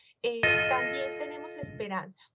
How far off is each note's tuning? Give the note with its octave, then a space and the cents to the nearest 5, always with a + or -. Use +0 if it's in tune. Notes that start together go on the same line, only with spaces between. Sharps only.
F4 +0 A4 -25 D#5 +0